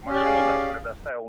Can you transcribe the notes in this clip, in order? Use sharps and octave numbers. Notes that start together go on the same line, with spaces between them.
C#4 G4 G#4 D5 F5